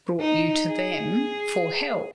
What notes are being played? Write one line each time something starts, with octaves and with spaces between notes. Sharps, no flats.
D#4
G#4